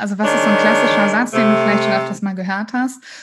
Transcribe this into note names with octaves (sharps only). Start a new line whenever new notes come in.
D#3 G#3 D4 C#5
C3 A3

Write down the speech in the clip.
Also was ist so ein klassischer Satz, den du vielleicht schon öfters mal gehört hast?